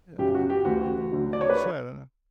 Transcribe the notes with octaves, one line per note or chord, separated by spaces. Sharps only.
F#2 C#3 F#3 G4
F#4
G4
D2 C#3 E3 F#4
D2 D3 F#3
D5
C#5
B4